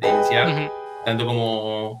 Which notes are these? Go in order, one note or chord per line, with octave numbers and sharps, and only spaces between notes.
G4 G#4 B4 D#5 G5 G#5